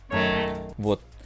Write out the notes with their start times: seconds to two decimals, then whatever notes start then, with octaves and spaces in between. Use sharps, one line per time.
0.11 F#2 D#3 A3 C#5